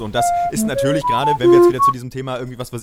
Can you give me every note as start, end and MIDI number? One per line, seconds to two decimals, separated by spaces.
0.16 0.49 77
0.55 0.68 57
0.75 1.01 73
1.03 1.18 83
1.22 1.35 81
1.43 1.68 65
1.79 1.89 85